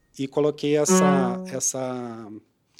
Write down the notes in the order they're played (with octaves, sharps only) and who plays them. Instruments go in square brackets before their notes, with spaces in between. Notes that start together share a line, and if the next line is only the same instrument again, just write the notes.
[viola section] F#3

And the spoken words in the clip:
E coloquei essa essa